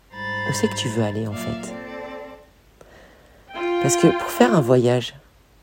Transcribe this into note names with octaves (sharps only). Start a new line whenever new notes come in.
G#2 G3 C5 A#5 B5 A6
A#2 F#3 D5 E5 F5
C4 A4 D5
F4 G5